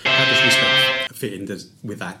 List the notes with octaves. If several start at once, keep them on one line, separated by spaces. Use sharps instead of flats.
C5 E5